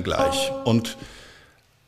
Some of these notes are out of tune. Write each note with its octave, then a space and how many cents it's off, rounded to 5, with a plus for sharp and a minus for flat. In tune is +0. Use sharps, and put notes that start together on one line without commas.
C#4 -45